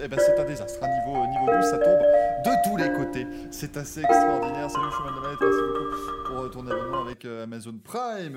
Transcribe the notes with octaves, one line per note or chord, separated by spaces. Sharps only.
F4 C5 D5
F5
G5
G5
D4 A#4 F5
D5
D5
F5
F5
D4 F4 C5
F5
D4 F4 A#4 G5
A#5
C6
D6
C6
D6
D6
D4 G4 A#4 D6
D6
D6
D6
D6
D6
F4 C5 D6
C6